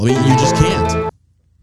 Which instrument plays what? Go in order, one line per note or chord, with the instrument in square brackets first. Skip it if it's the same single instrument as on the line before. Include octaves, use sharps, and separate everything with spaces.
[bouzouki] G4
[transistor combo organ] A2 [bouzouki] E4
[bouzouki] A4
[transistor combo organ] E3 A3 [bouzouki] C5
[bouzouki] A4
[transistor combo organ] E2 [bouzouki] A4
[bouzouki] A3